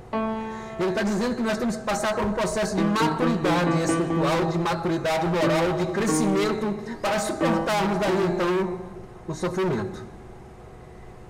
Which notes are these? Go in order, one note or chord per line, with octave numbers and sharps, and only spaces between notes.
A3
E3
D#3
E3
D#3
F3
E3
E3
E3
E3
D#3
E3
F3